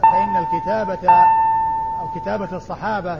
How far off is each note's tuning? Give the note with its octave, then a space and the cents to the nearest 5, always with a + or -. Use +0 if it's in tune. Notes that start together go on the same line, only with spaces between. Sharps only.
A5 +30
A5 +25